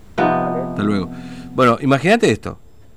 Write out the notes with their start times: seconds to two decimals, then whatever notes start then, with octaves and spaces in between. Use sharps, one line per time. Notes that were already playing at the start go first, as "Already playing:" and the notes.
0.18 C3 F3 B3 D#4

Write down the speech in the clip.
Dale. Hasta luego. Bueno, imagínate esto.